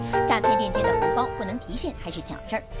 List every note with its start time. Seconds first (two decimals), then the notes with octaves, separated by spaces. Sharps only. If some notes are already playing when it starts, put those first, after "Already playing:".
Already playing: A#2
0.13 G4 A#4
0.44 A4 C5
0.75 A2 C5
0.84 A#4
0.93 A4
1.02 G4 A#4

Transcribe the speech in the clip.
诈骗链接的红包不能提现还是小事儿，